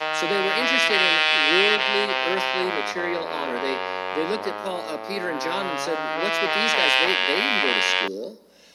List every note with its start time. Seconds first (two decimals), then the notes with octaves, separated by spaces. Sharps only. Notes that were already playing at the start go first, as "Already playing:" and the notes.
Already playing: D#3
0.61 E3
0.90 D#3
1.78 C3
2.07 C3
2.36 C3
2.65 G#2
2.94 F#2
3.24 E2
3.53 F#2
4.41 G#2
4.71 A2
5.29 C3
5.58 C#3
5.88 D#3
6.17 E3
6.47 D#3
6.75 C3
7.05 F#2
7.34 G#2
7.63 F#2